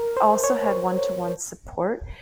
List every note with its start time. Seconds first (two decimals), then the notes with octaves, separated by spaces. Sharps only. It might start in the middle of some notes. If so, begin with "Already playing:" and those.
Already playing: A#4
0.17 C5
0.44 C#5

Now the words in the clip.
also had one-to-one support.